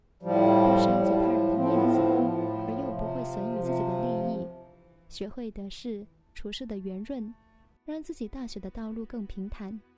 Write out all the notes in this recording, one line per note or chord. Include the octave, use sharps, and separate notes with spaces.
A2 F3 G3
A2 F3
A2 F3 C4
B3
C4
B3
A2 F3
C3 F3
C3 F3